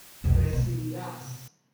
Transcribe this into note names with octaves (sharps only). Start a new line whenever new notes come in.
B1 F2
B2